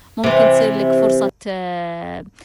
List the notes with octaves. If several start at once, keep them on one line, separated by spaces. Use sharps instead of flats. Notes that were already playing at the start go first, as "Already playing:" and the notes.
C3 E3